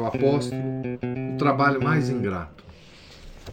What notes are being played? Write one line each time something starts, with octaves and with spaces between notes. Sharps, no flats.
C3
B2
C3
B2
B2
C3
B2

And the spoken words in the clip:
o apóstolo o trabalho mais ingrato.